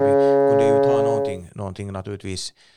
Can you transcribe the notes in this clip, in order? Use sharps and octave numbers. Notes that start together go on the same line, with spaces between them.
C#3